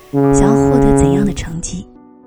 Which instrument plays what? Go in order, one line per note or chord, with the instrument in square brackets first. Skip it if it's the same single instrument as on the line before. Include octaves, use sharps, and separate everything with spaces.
[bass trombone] C#3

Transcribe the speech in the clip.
想要获得怎样的成绩，